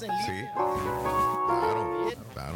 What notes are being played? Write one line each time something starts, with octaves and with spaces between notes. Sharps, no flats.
G#5
F#3 D4 C5 G#5
B4
D#4 C#5
F4 A#4
A4 A#4